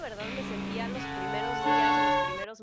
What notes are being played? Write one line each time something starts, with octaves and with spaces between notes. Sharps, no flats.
C#3 G3
C#3 G#3 A4 F#5
D4 C#5